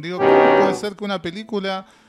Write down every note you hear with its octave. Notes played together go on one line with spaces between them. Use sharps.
G2 B2 D#3 C#4 G4